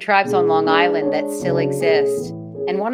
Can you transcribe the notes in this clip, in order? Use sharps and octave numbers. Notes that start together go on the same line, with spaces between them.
B2 G#3 D4
G#3 B3 D4
G#3 D4 G#4 C#5
C#3 F#3 B3 D4
B2 A3 C#4 G#4
A2 E3 B3
A3 C#4 G#4